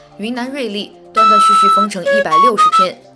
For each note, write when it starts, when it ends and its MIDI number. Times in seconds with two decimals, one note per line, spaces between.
1.17 1.83 88
2.06 2.21 73
2.31 2.48 85
2.58 2.68 87
2.72 2.83 88